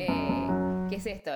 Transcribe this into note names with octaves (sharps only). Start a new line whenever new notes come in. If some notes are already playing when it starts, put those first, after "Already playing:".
F#2
F#2
F#3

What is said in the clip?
Eh, ¿Qué es esto?